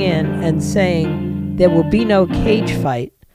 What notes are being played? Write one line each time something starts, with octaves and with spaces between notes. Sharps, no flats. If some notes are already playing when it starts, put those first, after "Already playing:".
Already playing: F2 D3 G3
G4
G4
F4
D4
F4
A#2 F3 C4 D4
D4
F4